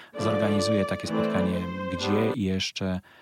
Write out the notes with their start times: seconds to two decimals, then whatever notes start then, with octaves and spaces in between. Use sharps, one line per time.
0.15 D3 F3 A3 D5
1.07 E3 A3 C4 D5
1.53 C5
1.98 G3 B3 D4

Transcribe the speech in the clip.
zorganizuję takie spotkanie, gdzie jeszcze